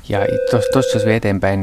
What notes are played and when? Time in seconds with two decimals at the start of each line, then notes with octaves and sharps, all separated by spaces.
0.15 B4 C5